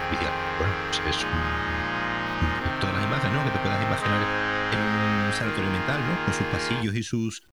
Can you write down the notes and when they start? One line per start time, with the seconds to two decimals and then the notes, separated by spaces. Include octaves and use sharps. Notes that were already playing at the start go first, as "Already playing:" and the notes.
Already playing: F2 D#3 C4 G#4
1.18 A#2 F3 G#3 D#4 G#4
2.59 C3 D#3 C4
3.99 G#2 G#3 C4 D#4 G#4
5.40 D#3 A#3 F4 G#4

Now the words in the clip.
Y, bueno, pues es todas las imágenes, ¿no? Que te puedas imaginar en un sanatorio mental, ¿no? Con sus pasillos y sus,